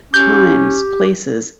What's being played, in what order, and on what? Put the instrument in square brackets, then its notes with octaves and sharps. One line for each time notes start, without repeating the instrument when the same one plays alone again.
[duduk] C#4 [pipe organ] G4 [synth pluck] G6